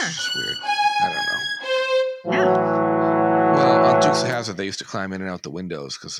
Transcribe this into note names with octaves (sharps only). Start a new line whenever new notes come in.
F#6
G#5
G#6
C5
A2 E3 F#3